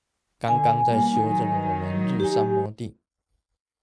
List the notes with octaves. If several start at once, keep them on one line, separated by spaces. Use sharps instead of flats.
D3 G#5
B2 G3 A#3
D#3 F#3 D#4
G4 G#5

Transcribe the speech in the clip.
刚刚在修这个，我们入三摩地，